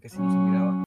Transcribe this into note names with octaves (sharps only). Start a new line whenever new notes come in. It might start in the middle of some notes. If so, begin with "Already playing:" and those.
F#3 C#4